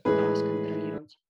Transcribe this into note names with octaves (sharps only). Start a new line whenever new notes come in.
A2 E3 G#3 G#4 B4